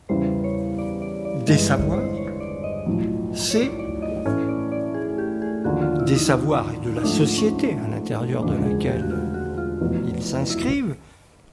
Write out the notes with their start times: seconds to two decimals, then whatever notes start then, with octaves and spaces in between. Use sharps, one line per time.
0.09 E2 C#3 E3 G3 C5
0.44 C#5
0.78 D5
1.02 D5
1.25 D5
1.48 G1 G2 E3 G#3 D#5
1.71 C#5
1.94 C5
2.17 C#5
2.40 D5
2.64 D#5
2.86 B1 A2 F3
3.51 C#5
3.56 D5
3.79 D5
4.02 D#5
4.25 A2 E3 A3 C#4
4.49 D5
4.72 D5
4.94 G#4
5.18 G4
5.42 G#4
5.64 D#2 D3 F3 F#4
5.82 F4
5.99 E4
6.16 D#4
6.97 D#4
7.03 G#2 F3 A3 D4
7.38 C#4
8.42 E1 D2 C#3 F3 G#3 D4
8.65 G#4
8.89 G4
9.02 F#4
9.11 F4
9.34 F#4
9.58 F4
9.81 F1 E2 B2
10.50 E4